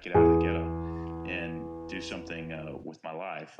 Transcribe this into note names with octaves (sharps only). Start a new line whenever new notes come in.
E2 G#4